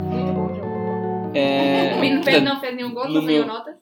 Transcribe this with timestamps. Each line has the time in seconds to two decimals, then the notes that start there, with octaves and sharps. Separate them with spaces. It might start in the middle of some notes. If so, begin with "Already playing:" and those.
Already playing: F#2 D#3 F#3
0.12 D#5
0.22 C#5
0.36 C5
0.49 C5
0.63 A2 F#3 A3 A4
0.75 C5
0.87 A4
1.04 F#4
1.24 D#4
1.38 C4
1.44 C3 F#3 A3 C#4
1.58 E4
1.71 F#4
1.85 A4
2.26 D#3 G#3 G#4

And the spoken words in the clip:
Muito bom jogo, muito bom. O menino portanto, não fez nenhum gol, no não meu- notas.